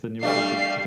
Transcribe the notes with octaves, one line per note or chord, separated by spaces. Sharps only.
G3 A3 D4 F5 C7